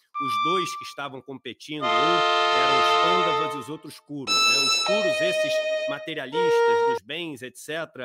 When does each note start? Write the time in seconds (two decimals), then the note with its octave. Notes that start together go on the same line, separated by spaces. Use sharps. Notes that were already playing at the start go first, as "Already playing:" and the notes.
0.17 D6
1.82 F4 A4 D#5
4.28 E6
4.88 D#5
6.33 A#4